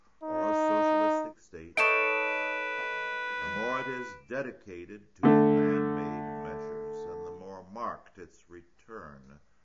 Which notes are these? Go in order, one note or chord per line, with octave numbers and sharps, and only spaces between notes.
D#4
D#4 A4 B4 C#5 D7 E7
D3 A3